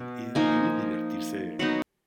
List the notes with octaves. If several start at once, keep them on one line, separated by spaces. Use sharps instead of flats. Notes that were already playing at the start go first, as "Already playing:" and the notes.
Already playing: B2
F3 A#3 D#4 G#5
F#3 B3 D#4 F#5